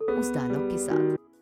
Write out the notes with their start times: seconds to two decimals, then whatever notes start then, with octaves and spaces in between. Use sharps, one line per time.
0.01 A4
0.08 B3 G#4
0.50 G3
0.91 D#3 F#4